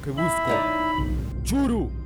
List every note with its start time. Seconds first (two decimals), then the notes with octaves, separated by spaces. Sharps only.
0.18 E4 E5 B5
0.47 D#4 C#5 D5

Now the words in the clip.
que busco. Churu,